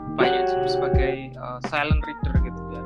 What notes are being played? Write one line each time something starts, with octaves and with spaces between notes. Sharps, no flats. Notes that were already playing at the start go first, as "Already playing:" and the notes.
F#4 G4 C#5 E5 F#5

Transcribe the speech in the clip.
banyak sebagai uh, silent reader gitu ya.